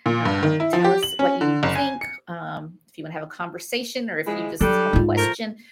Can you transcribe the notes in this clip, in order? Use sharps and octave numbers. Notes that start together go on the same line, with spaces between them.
A#2
G2
D#3
E4
F3
G4
F#7
C#4
D3
F#1
G#5
C#7
E3 F3 G#3
F#3 G3 D4 A4
G#2 F4
F3 A3 A#4